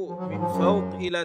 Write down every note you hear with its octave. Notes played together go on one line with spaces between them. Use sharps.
F3
F#3
G#2
F3
F#2